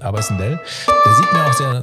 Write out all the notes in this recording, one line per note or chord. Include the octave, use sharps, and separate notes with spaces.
E5
D5
D5
C#5
D5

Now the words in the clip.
Aber ist ein Dell. Der sieht mir auch sehr